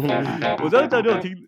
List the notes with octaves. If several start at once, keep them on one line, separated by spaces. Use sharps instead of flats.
A#2 F3 G#3
A#1
A#2 F3 G#3
C2
A#2 F#3
C2
A#2 F#3